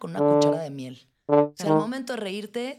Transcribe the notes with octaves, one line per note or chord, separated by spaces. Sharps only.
D3
D3
D#3